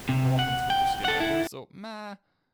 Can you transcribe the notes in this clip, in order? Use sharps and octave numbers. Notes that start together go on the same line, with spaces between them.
C3
F#5
G5
A4 F#5
E4